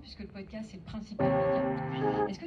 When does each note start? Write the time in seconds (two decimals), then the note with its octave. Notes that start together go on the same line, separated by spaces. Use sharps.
1.19 D#2 C3 C#5
2.01 G#2 G#4